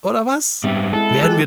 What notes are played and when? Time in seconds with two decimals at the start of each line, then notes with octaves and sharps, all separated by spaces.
0.64 G#2 G3 B3 C4 E5
0.93 G#3 E4 A4 D#5 F#5
1.21 F3 G#3 G4 G#4 E6 F#6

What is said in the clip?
oder was? Werden wir